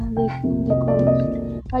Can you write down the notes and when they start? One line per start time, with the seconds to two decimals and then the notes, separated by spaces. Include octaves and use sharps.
0.17 F1 G5
0.43 F2 C3 F3 A#3
0.70 F1 D#5
0.88 D5
0.98 F2 C3 F3 A#3
1.07 D#5
1.25 F1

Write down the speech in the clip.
the, the chorus. I